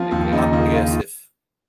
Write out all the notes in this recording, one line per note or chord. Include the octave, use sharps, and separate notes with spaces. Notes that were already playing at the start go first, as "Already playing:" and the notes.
Already playing: F3 F4
D#2 F4
C#3 D#4
D#2 F4
D#3 F4